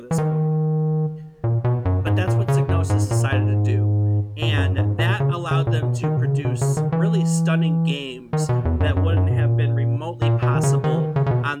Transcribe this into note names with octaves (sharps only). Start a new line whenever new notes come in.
E3
D#3
A#2
B2
F#2
G#2
A#2
C#3
F#2
G#2
A#2
G#2
A#2
G#2
F#2
G#2
A#2
C#3
C#3
A#2
B2
D#3
B2
C#3
B2
C#3
D#3
E3
D#3
B2
E2
F#2
F#2
G#2
F#2
B2
A#2
A#2
B2
D#3
C#3
D#3
E3
D#3
C#3
C#3
B2